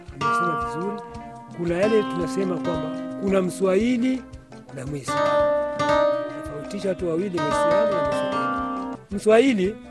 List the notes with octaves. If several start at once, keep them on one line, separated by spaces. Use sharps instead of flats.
A#3
C4
D#4
D4
D#4
D4
D4
D#4
D#4
D4
D#4
D4
C4
A#3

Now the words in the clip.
amesema vizuri. Kuna yale tunasema kwamba kuna Mswahili na Mwislamu, tofautisha watu wawili, Mwislamu na Mswahili. Mswahili